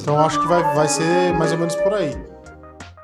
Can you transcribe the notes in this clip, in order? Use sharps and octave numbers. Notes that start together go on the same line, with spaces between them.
D4 E6
D4 D6
C#5 B5
D4 A5
C#4 G#5
G#4
C#4
G#4
C#4 D5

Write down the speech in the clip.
Então acho que vai, vai ser mais ou menos por aí.